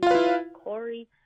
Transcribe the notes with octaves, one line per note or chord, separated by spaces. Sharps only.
E4 F4 B4 F5